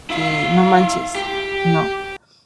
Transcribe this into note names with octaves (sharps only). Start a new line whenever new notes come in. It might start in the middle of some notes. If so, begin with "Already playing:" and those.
E4 F5
G4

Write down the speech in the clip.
que no manches, ¿no?